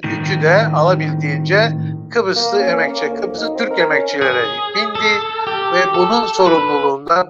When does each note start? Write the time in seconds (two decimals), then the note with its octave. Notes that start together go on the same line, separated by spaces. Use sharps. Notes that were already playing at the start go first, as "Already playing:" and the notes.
0.04 A2 D#3
2.36 A#3
2.60 C#4
2.88 A#3
3.11 D2
3.38 D#4
3.56 C4
3.71 A#4
3.90 C#4
4.22 G#4
4.95 A4
5.47 G4
5.94 A4
6.46 B4